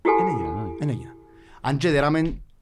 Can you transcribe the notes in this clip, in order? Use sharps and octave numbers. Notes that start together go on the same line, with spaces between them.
E4 F#4 G4 A4 G#5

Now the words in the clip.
Δεν έγιναν, όχι. Δεν έγινε. Αν και δέραμε